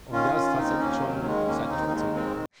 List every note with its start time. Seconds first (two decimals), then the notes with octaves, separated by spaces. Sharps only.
0.12 D#3 C#4 F4
0.34 D#3 C#4 F4
0.57 D#2 C4 D#4
0.79 D#2 A#3 C#4
1.02 D#3 F#3
1.25 D#3 G#3
1.47 D#2 A#3 C#4
1.61 C#4
1.69 D#2 C4 D#4
1.92 D#3 G#3
2.14 D#3 G#3 C4